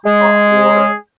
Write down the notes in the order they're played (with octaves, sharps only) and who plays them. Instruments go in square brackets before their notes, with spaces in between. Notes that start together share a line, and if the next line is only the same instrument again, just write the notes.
[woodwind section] G#3 G#4